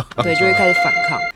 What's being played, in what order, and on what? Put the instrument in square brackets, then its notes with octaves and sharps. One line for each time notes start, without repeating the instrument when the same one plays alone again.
[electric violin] F5 C7